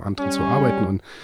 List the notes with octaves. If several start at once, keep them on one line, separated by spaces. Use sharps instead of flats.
G3 C#4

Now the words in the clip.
an drin zu arbeiten. Und